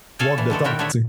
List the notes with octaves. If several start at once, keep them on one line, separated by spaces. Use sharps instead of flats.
G#4 A4 C#5 F5 G#5
E3
D3 G#3 A3 A4
A#2 D#3 E4 F#4 A#4 G5
D3 A3 G#4 C#5 E5 F#5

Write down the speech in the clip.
walk the talk.